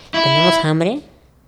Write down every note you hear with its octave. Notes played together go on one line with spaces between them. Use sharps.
E4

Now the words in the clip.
tenemos hambre